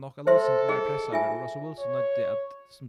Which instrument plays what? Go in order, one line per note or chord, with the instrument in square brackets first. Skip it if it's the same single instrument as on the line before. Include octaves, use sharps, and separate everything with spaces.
[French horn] A4 [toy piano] C5 E5 C6
[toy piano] G#4 D#5
F4 E5 G#5
[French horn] C#5